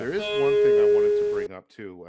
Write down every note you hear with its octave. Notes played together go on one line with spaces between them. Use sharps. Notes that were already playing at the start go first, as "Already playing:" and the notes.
G#3